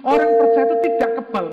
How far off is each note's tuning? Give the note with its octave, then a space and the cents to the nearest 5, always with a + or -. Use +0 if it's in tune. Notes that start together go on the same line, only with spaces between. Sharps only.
A#4 -30 F5 -25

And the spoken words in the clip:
orang percaya itu tidak kebal